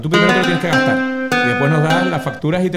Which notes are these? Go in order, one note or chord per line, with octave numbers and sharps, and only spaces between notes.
G#3
B3
C4
C4
B3
C4